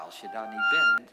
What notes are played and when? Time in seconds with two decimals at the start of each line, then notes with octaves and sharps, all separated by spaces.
0.24 G5
0.58 F6